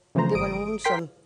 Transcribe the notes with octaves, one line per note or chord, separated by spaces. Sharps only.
C#3 E3 F3 A3 C5 A#5
G#1 D#6 D7
A#4 G5 C6 B6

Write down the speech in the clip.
det var nogen, som